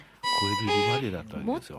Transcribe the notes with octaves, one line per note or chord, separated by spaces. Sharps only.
B5
G#4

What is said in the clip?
超える利回りだったわけですよ。